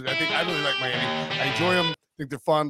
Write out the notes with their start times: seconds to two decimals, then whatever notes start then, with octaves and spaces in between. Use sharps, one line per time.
0.09 E4
0.30 G#3
0.49 G4
0.93 D#2
1.31 G3
1.50 A2
1.68 B4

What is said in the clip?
I think I really like Miami. I enjoy them. I think they're fun.